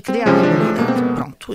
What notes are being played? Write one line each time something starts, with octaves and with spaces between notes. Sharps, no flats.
C4
C3 F3 G#3 C#4
D4
A3
B2 G#3 A#3
C4
B3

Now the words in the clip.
criada imunidade. Pronto.